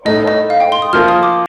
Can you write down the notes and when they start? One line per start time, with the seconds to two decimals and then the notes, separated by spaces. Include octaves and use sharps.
0.05 A2 A3 D#4 D#5
0.27 D#5
0.50 F5
0.60 G5
0.72 C6
0.82 D#6
0.93 F3 A#3 F4 F6
1.08 D#6
1.23 D6